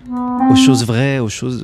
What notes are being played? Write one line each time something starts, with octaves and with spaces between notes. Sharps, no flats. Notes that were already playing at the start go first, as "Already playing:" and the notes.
B3
C4